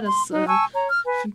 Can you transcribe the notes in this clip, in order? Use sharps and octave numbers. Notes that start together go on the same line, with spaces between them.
C6
D#4
G#5 A5 C#6 E6
C#5 A#5
F6
B4 G#5